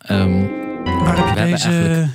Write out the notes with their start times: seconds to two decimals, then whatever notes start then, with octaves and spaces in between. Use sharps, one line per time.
0.12 G1 C4
0.48 G#2
0.73 E1
0.86 F2 F#3 C4 B5
1.00 D1 E2 A2 F#3 C5
1.17 F4 G4 G5 A#5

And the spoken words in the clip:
Um, Waar heb je deze eigenlijk...